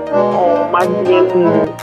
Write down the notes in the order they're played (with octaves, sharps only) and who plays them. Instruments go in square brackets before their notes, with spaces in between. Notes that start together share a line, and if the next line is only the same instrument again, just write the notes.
[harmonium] B2 G#3 D4
D4
B2 G#3
E4
A2 G#3 E4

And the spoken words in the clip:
o más bien